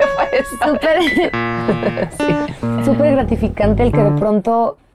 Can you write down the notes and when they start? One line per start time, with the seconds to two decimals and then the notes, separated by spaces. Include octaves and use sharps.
0.02 C#5
1.07 B6
1.33 A#2
2.20 D4
2.63 A#2
3.20 D1
3.63 G#1
3.93 D3